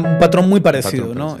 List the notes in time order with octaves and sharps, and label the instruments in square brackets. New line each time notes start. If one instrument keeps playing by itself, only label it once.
[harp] E3 C#5 E5